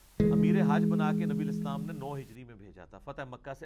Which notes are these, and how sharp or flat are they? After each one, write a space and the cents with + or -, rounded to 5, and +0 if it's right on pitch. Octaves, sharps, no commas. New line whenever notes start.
E3 +0 G#3 +10